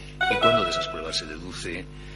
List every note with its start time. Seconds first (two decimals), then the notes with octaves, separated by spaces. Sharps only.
0.20 F#5
0.31 B4
0.41 E5
0.52 E5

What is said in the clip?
y cuando de esas pruebas se deduce